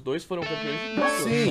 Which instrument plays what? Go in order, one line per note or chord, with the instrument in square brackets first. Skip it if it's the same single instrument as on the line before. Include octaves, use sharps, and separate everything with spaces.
[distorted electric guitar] A4 E5
[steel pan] D4 C#5
[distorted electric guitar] D3